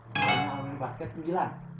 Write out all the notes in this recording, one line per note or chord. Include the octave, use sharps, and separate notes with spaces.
G#5
C5
F#5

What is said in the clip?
Alumni alumni basket 9